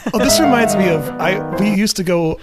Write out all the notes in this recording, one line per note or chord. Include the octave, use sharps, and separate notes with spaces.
D#5
G#2 E5
F#5
D#3 F5
D#3 E5
D#5
F#3 D5
B3
B3
D#3
B3
E3 C5